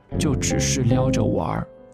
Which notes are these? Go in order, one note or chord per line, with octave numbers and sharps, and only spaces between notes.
G1 F2 C#3
C#2 C#3 C4
G#1 G#2 C4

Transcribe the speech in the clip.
就只是撩着玩儿，